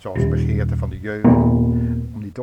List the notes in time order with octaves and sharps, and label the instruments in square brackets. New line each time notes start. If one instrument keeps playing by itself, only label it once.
[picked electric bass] D#1
D#2 A#2 A#3 B3